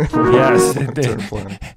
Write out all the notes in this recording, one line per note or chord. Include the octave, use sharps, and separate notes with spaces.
D#3 A#3 C#4 D#4
F#4
D#4
F#4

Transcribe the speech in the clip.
Long- Yes, long-term plan.